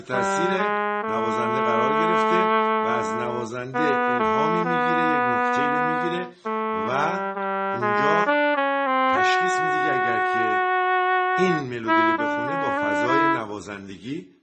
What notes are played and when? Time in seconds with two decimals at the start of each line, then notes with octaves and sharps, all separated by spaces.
0.13 G3
0.58 G#3
1.03 A3
3.74 B3
4.20 A3
4.65 B3
6.46 A3
6.90 G3
7.36 G3
7.81 G#3
8.26 D4
8.57 C#4
8.86 C4
9.17 F#4
11.88 E4
12.18 D4
12.48 C#4
12.77 D4
13.08 E4